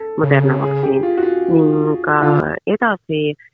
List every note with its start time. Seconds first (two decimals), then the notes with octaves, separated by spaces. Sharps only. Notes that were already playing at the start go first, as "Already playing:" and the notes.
Already playing: A4
0.23 C#3
0.63 G#4
0.83 G4
1.03 F4
1.18 F#4
1.23 F4
2.22 D3 F4